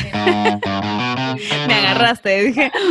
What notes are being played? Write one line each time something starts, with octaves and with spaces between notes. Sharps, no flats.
G#2
G2
G#2
B2
C3
D3
C#3
C3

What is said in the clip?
Eh, me agarraste, dije,